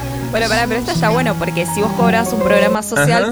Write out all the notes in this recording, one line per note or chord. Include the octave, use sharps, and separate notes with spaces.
A#3
G6
B3
B3
E3
A#5
A#5
G3
F#3
C#5
C5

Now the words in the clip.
Bueno, pará, pero esto está bueno porque si vos cobras un programa social, Ajá.